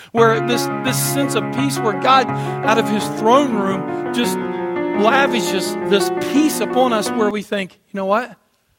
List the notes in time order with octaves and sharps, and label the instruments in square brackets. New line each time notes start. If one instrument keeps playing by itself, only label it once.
[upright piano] C#3
F4
C#4
G#3
C#3
F4
C#4
G#3
C#3
F#4
C#4
G#3
C#3
F#4
C#4
G#3
D3
F4
B3
F#3
D3
F4
B3
F#3
F3
F3
D4
G#3
F3
F3
D4
G#3
F3
F#4
D4
B3
F3
F#4
D4
B3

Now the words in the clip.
Where this, this sense of peace, where God, out of his throne room, just lavishes this peace upon us, where we think, you know what?